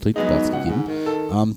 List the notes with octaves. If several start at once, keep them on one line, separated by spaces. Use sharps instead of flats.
F#3 G#3 B3 D#4
G#2
C#2 F#5
G#2
D#3
A4